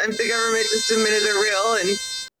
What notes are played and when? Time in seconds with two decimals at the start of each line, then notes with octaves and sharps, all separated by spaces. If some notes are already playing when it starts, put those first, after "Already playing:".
0.13 C5
1.51 C5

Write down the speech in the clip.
And the government just admitted they're real, and